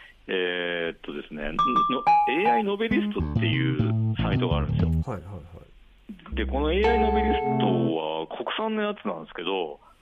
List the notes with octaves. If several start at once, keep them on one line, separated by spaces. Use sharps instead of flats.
D6
D6
G#5
G#5
G#3
D2
A2
C3
A2
A1
B2
C#2
D1
D#2
C2
G#4 A4 F#5
C3 A3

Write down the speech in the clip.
えー、っとですねの、AI ノベリストっていうサイトがあるんですよ。はいはいはい。で、この AI ノベリストは国産のやつなんですけど、